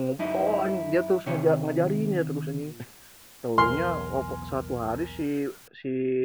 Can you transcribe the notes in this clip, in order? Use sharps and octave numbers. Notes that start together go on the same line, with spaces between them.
F#2 D#4 E4
C3 D#3 C#5
B1 E2 A#4 G#5 C6 F6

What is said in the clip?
ngobrol oh anjing dia terus ngeja ngajarin ya terus anjing. Taunya oh, suatu hari si si